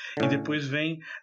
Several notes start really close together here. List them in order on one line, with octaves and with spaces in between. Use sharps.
D3 A2 C#4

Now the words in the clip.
E depois vem,